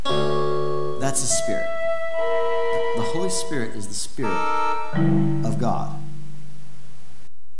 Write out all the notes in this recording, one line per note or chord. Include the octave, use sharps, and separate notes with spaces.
D2 C#4
E5
A#4 B5
D#4 A4 A#4 D6 E6
D3 F3 G3 E4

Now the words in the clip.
That's a spirit. The, the Holy Spirit is the Spirit of God.